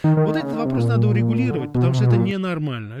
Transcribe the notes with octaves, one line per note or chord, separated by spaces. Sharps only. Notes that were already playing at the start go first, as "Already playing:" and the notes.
D#3
D#3
D#3
C#3
D#3
C3
A#2
D3
B2
C3
B2
A#2